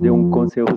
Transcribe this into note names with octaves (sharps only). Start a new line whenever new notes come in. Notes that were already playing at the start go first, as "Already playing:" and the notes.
Already playing: F2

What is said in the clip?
de un consejo